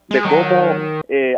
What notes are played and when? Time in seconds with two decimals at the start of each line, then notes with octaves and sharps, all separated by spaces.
0.11 G#3
0.25 D#3 F#3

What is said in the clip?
de cómo eh,